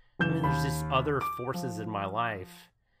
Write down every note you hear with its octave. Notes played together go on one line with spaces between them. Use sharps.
F#1 E3 G6 E7
D#2 B5
D6
F3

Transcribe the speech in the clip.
I mean there's just other forces in my life